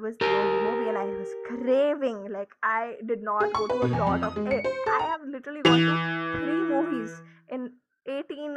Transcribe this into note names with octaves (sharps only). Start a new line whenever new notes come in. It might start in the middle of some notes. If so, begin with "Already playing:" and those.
G4 A#4
G#4
C#6
B4
B2
E2
F2
D#6
G#3
C#7
C5
A4
A#5
E3 F7